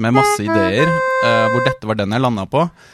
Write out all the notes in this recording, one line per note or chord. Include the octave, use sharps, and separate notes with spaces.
G#4
E4
C5